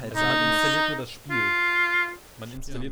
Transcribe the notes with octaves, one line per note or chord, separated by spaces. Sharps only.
D#4
F4